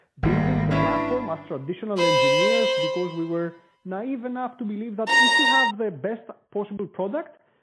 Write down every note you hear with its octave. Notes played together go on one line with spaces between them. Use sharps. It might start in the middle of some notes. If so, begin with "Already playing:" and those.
G#1 G3 A#3
C#4 D4 E4 B4
C5 B5
A#5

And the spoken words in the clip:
building the platform as traditional engineers because we were naive enough to believe that if you have the best possible product,